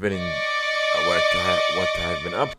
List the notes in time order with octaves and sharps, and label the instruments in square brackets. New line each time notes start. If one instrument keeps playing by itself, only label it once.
[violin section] D5 D#5 C#6 D6